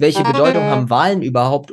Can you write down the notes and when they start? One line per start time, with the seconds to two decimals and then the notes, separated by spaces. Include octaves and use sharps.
0.15 G3
0.24 A#3
0.34 C#4
0.44 C4
0.54 G#3